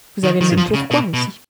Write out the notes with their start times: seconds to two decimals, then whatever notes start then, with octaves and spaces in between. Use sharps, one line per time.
0.23 D#3
0.41 D#3
0.57 F3
0.74 C#3
0.91 B2
1.14 B2